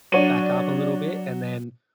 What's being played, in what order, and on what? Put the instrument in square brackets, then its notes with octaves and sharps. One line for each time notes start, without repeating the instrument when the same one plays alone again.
[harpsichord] F#3 [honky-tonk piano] D4 C#5 D#7